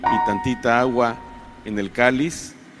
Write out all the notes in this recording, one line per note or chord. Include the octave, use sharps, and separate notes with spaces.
F#5 A#5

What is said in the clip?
y tantita agua en el cáliz,